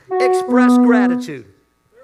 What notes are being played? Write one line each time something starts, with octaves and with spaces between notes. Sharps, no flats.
F#4
B3